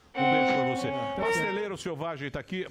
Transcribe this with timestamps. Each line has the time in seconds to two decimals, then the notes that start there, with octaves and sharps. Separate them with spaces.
0.15 C4 F#5
0.73 C#4
1.20 A#4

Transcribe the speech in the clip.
Um beijo pra você. Pasteleiro Selvagem tá aqui.